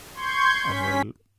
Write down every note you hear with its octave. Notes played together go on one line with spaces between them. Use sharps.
C6 C#6 G6 G#6
C#4 B6